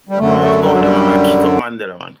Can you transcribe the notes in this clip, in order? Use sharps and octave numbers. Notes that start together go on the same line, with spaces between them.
G3
F#2 D3 A3
A3
G3
F#3
G3